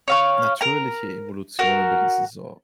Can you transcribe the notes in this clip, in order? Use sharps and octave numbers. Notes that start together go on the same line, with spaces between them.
C#5 F5 C#6
A#4 A#5
F#4 A#4